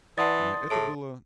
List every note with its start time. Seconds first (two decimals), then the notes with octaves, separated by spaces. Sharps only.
0.18 E3 D5 F#5 A5 C6 D#6 A6
0.70 A2 G#4 A5 D7